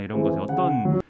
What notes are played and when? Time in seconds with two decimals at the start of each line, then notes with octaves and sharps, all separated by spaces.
0.13 E3 G#3 C4
0.48 C#3 F#5
0.85 F#3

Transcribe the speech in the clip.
이런 것에 어떤